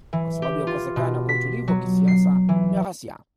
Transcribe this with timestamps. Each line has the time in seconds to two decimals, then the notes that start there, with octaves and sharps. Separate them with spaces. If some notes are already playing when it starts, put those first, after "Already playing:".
0.13 E3
0.42 G4
0.67 F4
0.96 B2
1.29 B6
1.68 F#3
2.08 C7
2.49 E3